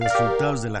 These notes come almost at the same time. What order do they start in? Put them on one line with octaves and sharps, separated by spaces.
F5 D5 A#4 G4